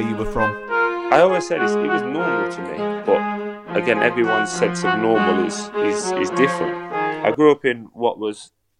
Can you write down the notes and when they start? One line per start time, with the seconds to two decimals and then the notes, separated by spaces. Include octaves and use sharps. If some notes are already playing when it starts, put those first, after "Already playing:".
Already playing: G#3
0.39 C5
0.69 F4 A#4
1.29 G#4
1.58 G#3 F#4
1.88 F#4
2.18 F3 A#4
2.77 G#3
3.07 G#3 G#4
3.66 F3
3.95 G#4
4.25 F#4
4.54 F3
4.85 F#4
5.14 G#3 F#4
5.73 G#3
6.03 F#3
6.32 F3 C#5
6.92 D#3 G#4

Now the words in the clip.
you were from? I always said it was normal to me, but again, everyone's sense of normal is is is different. I grew up in what was